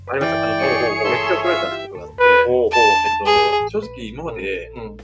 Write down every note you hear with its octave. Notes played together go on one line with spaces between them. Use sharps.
E3 D5 G5
G#4 C#5 C#7
A4 E5 C6
F4 E5 E6
B4
A5
G#4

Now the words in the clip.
ありましたか？あのね、ほうほうほう。めっちゃ怒られたことがあって、ほうほう。えっと、正直今まで、うん。